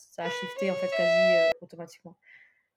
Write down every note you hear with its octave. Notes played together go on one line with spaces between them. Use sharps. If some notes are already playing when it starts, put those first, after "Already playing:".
B4
C#5
E5